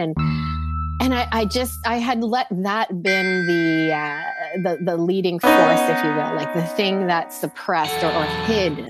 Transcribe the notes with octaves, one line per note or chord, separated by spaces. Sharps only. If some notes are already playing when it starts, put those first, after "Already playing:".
D#2 E6
G6 B6 C7 D7
B3 C#4 D#4
E2 F#3 A4 F#5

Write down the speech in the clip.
And and I, I, just I had let that been the uh, the the leading force, if you will, like the thing that suppressed or, or hid,